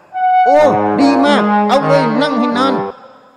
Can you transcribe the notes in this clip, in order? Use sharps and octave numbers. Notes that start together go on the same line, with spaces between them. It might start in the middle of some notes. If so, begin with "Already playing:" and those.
F#5
G#2
A#2
G#3
D#3
D4
G2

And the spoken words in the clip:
โอ้ดีมาก เอาเลยนั่งให้นาน